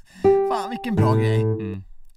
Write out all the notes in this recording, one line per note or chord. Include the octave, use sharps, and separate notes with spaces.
G4
A2